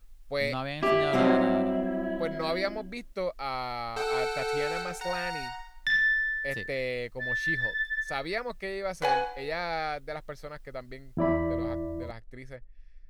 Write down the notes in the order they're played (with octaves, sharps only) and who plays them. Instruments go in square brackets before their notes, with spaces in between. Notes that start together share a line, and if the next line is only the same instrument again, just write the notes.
[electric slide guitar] E4 [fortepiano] G4
[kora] C3 F#3 [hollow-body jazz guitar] G3 C4 D#4
[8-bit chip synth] A4 F#5 G5
F#5 A#5
[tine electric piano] A6
[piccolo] A6
[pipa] B4 F#5 G#5
[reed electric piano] E2 E4 D5 B5